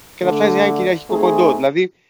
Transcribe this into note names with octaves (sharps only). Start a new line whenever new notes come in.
D3 A3
A3 C4 D#4 G#4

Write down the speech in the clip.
και να ψάχνεις ένα κυριαρχικό κοντό. Δηλαδή,